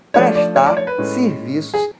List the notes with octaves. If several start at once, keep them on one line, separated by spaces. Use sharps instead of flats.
F3 A3 D4 C#5
D5
C#5
D5
C#5
B4
A2 G#3 C#4
G#4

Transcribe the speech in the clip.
prestar serviços